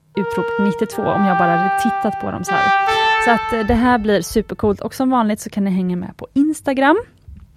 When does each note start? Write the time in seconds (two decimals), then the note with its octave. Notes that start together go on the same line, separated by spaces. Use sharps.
0.16 A#4
0.94 G4
2.48 G4
2.88 A4